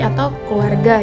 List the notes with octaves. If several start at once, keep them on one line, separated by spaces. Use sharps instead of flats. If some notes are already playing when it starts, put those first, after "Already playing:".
Already playing: C3 B3 D4 F4
A3 C4 G4 D5 G5
C3
D3